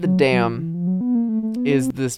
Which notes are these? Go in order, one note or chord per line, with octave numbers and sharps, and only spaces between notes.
F#3
F#3
F3
E3
F3
F#3
B3
A#3
A3
A3
B3
C4